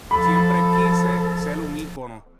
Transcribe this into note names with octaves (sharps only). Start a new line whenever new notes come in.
F3 A4 B5